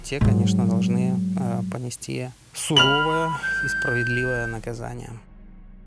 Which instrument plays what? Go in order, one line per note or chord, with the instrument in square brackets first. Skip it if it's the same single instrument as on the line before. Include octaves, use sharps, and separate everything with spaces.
[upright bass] G#2 F#3
[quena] B5 [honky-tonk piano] F6 F7 F#7
[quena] G6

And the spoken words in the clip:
те, конечно, должны понести суровое и справедливое наказание.